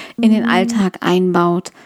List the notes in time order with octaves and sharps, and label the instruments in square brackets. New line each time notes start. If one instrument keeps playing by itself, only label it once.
[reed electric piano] A#3
A#3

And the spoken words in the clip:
in den Alltag einbaut.